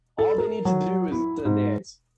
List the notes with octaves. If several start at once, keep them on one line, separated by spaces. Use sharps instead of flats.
A4
A#4
F#3
E4
G#2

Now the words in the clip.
all they need to do is to dance.